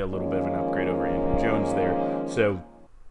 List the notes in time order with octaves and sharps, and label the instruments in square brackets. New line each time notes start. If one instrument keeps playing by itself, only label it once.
[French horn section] D#3 F3 G#3 A#3 C#4